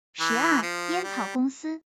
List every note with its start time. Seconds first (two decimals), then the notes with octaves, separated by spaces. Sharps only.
0.20 E3
0.62 F3
1.03 G3